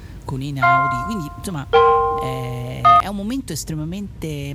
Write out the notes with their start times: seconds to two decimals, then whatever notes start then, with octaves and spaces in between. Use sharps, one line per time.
0.62 F5 C6 F6
1.73 A#4 G5 C6
2.85 F5 D#6